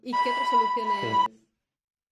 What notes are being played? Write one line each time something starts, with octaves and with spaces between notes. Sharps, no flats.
B5
B5